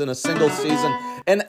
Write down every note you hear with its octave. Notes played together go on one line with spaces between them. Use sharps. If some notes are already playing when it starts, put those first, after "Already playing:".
D4
A3
F#3
G#4
B3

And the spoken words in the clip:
in a single season in